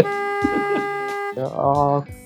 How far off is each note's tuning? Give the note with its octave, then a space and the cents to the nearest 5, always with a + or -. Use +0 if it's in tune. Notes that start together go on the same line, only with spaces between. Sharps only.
G#4 -45